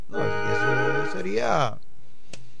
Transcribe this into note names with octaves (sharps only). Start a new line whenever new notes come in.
D#4 G#4 A#4 F#6